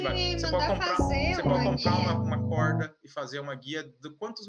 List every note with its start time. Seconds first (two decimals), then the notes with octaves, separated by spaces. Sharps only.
0.08 A1
0.99 D1 C2 F#2 C#4
1.44 D2 C#3 A#3 B3
1.85 G2 B2 A3
2.57 A#2 E3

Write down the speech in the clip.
vai. Você pode comprar, você pode comprar uma, uma, corda e fazer uma guia de quantos